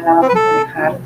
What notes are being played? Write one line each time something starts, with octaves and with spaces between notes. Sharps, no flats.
C4
B4
A4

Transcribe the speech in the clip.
la vamos a dejar